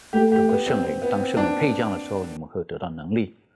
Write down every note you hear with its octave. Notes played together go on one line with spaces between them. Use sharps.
A3 G4
G4
B3
C4
C4
B3
C4
D4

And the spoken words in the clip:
等候圣灵。当圣灵配降的时候，你们会得到能力。